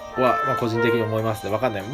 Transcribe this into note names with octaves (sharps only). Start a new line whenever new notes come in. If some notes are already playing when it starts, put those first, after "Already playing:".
A4
A#4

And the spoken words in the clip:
は、まあ、個人的に思いますね。分かんない。